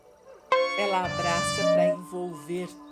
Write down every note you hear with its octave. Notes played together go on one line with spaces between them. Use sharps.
F4 C5 C#6
F#1 E2 D5
F3 C#4 D#5